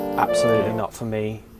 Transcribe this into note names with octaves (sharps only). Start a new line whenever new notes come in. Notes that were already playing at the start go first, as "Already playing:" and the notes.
Already playing: D3 G3 A#3 D4
A#2 F3 A3 D5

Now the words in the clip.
absolutely Yeah. not for me.